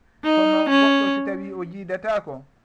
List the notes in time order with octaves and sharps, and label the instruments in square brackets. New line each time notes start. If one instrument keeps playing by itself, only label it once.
[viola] D#4
C#4